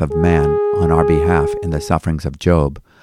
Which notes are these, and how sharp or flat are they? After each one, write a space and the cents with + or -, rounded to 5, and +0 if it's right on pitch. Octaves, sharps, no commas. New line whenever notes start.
G#4 -10